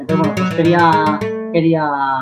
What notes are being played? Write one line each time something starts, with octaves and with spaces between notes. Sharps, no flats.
F#3
G#3
F#3
E3
D#3
E3
G#3
G#3
A3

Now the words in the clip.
Entonces, bueno, pues quería quería